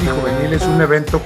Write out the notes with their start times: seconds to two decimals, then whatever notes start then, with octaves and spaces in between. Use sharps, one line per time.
0.05 C3
0.61 F#3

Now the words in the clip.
y juvenil es un evento